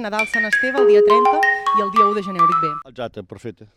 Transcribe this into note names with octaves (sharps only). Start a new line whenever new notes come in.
D7
A#6
G#6
G#4
C6
G5
A#6
C#6
D6
D6
E6